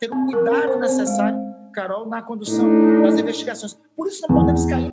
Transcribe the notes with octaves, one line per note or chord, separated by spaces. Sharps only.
C4
A#4
C#4
C5
C4
G#3
A2 D4 D#4
E2